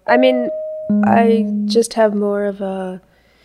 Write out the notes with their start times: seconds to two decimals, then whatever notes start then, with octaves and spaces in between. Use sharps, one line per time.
0.08 D#5
0.90 G#3